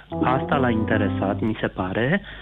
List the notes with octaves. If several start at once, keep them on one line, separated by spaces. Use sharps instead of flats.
F2 E3
D#3
E3
F3
F#2 B3
G2 C4